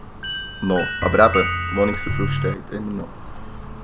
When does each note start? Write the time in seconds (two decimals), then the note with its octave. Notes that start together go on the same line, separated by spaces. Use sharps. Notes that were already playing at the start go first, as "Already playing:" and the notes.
0.23 G6 F#7
0.76 F#6 A#6 E7
1.02 F2 C#4 B6
1.33 D#6 C#7 F7
2.09 G2 C#3